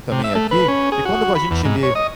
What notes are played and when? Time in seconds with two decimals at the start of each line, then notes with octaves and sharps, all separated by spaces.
0.12 C3
0.24 E5
0.35 A3
0.51 B4
0.68 C#4
0.92 G#4
1.05 F#4
1.35 B5
1.51 E2
1.65 G#2
1.83 C#5
1.95 D#5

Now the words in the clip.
também aqui, que quando a gente lê